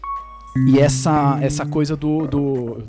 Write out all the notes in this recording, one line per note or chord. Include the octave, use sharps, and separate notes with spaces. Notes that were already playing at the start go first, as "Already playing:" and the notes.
C#6
C3
D3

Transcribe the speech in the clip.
e essa, essa coisa do, do.